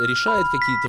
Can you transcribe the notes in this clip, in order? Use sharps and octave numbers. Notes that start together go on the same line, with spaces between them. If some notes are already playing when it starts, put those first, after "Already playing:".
Already playing: F6
B5
B6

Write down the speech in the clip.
решает какие-то